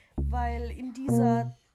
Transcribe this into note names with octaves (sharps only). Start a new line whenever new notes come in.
C#2
B2 A#3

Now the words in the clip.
weil in dieser